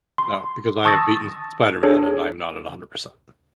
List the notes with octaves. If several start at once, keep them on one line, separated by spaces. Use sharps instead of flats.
C6
A5 C#6 D#6 E6 A6 A#6
D4 G#4 A4 C#5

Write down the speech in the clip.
No, because I have beaten Spider Man and I'm not at 100%.